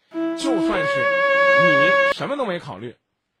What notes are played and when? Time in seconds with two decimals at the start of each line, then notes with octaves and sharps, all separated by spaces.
0.14 E4
0.44 E4
0.75 C#5